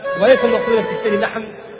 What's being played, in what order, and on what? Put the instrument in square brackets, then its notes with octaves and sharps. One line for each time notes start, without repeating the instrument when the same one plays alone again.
[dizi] C#5
B4
B4
A4
C#5